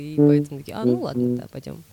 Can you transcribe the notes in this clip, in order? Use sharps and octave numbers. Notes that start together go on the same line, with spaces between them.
D3
B2
B2